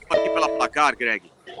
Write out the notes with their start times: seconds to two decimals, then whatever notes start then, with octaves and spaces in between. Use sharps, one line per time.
0.14 E4 A4 D5 D#5